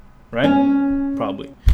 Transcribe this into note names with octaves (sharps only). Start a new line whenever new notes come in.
C#4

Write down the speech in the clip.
right? Probably.